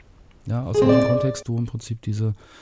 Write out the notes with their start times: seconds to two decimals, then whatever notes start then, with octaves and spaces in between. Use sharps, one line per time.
0.75 G#4
0.82 C4
0.89 D5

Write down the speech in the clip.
Ja, aus welchem Kontext du im Prinzip diese,